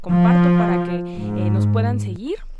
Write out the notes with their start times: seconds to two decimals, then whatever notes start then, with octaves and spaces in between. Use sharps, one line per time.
0.11 F3
1.14 G#2